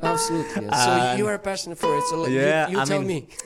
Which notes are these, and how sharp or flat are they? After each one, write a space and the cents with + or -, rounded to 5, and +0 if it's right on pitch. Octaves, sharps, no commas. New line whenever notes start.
A#4 -40
G#5 +45
B4 +5